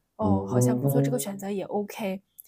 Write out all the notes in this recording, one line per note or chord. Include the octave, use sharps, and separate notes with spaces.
G2
B2
C#3